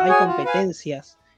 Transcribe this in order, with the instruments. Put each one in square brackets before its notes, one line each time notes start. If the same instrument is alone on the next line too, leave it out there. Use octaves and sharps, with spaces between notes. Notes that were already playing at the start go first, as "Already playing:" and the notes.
Already playing: [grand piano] F#4
[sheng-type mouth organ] G#4 C#5 G#5
F4
B4 F5 G#5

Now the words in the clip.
hay competencias.